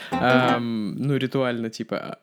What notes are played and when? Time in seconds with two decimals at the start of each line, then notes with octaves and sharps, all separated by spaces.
0.12 F2 C4
0.30 B3
0.39 C3 E3
0.48 C4